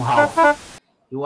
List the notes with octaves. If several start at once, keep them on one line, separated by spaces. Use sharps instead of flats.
D4
E4
D4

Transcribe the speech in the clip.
Ralph. Eu